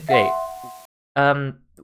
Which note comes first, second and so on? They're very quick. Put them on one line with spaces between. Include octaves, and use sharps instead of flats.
E5 F#5 C6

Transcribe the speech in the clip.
okay? Um,